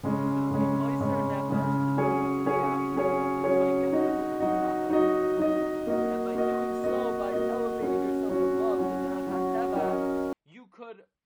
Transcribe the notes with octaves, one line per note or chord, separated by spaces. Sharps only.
C#3 G#3 C#4
C#3 G#3 C#4
C#3 G#3 C#4
C#3 G#3 C#4
F#3 C#4 G#4 C#5
F#3 C#4 G#4 C#5
F#3 C#4 G#4 C#5
F#3 C#4 G#4 C#5
F#3 D#4 F#4 D#5
F#3 D#4 F#4 D#5
F#3 D#4 F#4 D#5
F#3 D#4 F#4 D#5
A#3 F#4 D#5
A#3 F#4 D#5
A#3 F#4 D#5
A#3 F#4 D#5
F#3 C#4 F#4
F#3 C#4 F#4
F#3 C#4 F#4
F#3 C#4 F#4
F#3 C#4 A#4 D#5